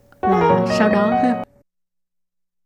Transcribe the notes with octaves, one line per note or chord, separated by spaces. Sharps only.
F#4
G#4
A#4
A#2 F#3 C#5
D#5
D#5
F#5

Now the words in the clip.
là sau đó ha.